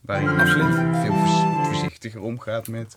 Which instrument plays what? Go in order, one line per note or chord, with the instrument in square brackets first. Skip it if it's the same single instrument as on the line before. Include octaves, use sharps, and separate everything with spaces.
[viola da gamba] D3 F3 [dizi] G5
[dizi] F6
G6
F6
[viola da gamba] C3 E3 [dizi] B5
[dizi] G5
F5
[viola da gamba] E3 G3 [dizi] A5
[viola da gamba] D3 F3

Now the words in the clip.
Waarin je absoluut. veel voorzichtiger omgaat met...